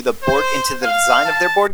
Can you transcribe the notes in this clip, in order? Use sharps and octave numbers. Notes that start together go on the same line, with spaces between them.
C5
F5
A5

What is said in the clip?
the board into the design of their board